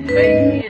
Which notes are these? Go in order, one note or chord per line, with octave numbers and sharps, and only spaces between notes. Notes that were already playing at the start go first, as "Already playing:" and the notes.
Already playing: D#2 C#4
G#2 B4
G#2 D#5
C#4